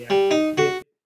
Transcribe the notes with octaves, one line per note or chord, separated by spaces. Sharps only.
G3
D#4
F#4